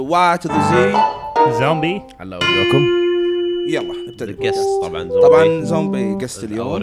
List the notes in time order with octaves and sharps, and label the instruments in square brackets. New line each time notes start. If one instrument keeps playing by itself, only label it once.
[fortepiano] D2 G2 [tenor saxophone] A4
[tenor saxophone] B2
[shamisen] D5 A5 B5
D#4 E4 A#4
C4
[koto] F4 [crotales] F#7
[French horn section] G4
B4
G3